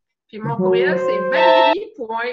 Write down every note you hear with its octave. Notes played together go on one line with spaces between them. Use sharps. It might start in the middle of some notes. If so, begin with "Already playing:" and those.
F#3
C5
E5 A5 A#5